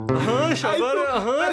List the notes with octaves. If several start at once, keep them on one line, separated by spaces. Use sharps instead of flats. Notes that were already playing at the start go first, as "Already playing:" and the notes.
Already playing: A2
C3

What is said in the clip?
Rancho, Aí agora tu, rancho.